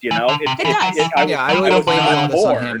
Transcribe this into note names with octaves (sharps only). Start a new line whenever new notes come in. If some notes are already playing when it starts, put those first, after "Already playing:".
E3
D3
C3
E3
F#3
E3
F#3
F#3
G3
F#3
D3